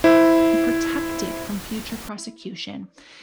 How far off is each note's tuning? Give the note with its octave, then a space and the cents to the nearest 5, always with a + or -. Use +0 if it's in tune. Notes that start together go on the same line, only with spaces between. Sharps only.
E4 +0 C5 -15